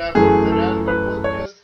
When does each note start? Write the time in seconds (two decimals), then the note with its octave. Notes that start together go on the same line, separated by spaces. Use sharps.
0.15 F#2 E3 A3 G#4
0.52 A4
0.88 B4
1.24 C#5